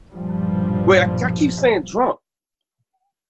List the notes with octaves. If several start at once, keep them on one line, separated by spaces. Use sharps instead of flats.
B1 G2 A#2 F3 G3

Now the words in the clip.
Wait, I, I keep saying drunk.